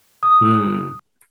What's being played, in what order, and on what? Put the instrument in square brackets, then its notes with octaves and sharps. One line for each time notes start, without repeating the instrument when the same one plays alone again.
[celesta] D#6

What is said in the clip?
Hmm.